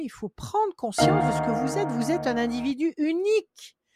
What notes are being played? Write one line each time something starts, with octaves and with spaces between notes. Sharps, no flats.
D2 D#3 A#3 D#4 F5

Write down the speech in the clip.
Il faut prendre conscience de ce que vous êtes. Vous êtes un individu unique.